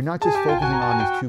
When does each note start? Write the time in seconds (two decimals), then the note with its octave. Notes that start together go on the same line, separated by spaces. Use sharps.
0.21 G#4 A5
0.35 G4 G#5
0.48 F4 G5
0.60 F#4 G#5
0.73 A#5
0.82 A5
0.91 G#5
1.00 G5